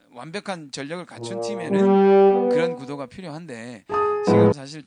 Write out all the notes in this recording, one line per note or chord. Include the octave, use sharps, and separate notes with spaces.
A#2
G3
B3
G#4 A5 D#6
A2 F3 G#3 B3